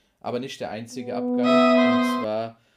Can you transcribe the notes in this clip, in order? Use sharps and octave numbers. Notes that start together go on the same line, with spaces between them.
B3
E5 D#6
C5